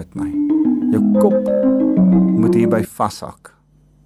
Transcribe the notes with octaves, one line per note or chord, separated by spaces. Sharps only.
D4
D4
D#4
B3
B3
G#3
C5
C5
D5
C4
D#4
F#3
E4
E4
F4
D5